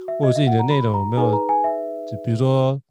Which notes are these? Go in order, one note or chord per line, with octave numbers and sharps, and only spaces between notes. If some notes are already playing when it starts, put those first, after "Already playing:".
Already playing: F#4
E5
D#5
E5
F#5
A#5
B5
A#5
D#4 G#4 B4 G#5
A#5
G#5
E5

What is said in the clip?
或者是你的内容有没有，就比如说。